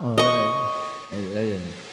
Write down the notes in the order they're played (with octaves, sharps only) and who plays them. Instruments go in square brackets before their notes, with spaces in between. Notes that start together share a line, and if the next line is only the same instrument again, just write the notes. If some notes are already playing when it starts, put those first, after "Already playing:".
[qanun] D#5 C#6